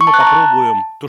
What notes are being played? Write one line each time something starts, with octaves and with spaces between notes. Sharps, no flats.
C#6
A5
F#6
A#5
A5